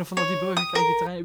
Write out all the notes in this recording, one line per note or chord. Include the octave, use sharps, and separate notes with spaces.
C#5
D#6
A#4